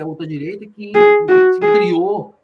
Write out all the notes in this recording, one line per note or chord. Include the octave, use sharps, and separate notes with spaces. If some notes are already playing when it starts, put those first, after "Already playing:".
G#4
F#4
G#4